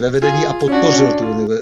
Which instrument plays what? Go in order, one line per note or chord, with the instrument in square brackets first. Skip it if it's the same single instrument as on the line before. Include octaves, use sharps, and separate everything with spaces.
[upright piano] F4 [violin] G#4
[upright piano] C#4
[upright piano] D4 [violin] F#4
[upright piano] C#4
D4
F4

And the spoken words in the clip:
ve vedení a podpořil tu,